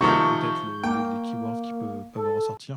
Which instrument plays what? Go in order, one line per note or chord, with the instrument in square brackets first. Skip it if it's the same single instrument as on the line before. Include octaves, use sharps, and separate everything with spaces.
[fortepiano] C3 D#3 F3 [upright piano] C#6 [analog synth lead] G6
[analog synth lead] A#3 [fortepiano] G5
[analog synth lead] A4